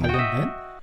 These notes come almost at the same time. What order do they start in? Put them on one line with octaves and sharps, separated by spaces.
G5 F#4 D#5 E5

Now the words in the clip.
관련된